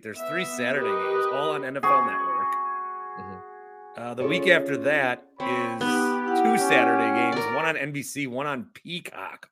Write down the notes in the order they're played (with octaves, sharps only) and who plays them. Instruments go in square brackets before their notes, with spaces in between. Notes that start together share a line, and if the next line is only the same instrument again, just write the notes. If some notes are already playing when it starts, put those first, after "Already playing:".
[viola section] B3 E5
G4 A#4 B4 D#5
[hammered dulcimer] F#4 G#4
[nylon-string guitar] C#4 F4 G#4 A4 C#5 D5
[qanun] C4 [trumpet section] C#5 G5 B5
[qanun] B3 [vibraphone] D#4 [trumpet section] G4
[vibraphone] E4 F#5 G5
[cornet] C#4
[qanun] A#4 D5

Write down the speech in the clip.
There's three Saturday games, all on NFL Network. Mhm. Uh, the week after that is two Saturday games, one on NBC, one on Peacock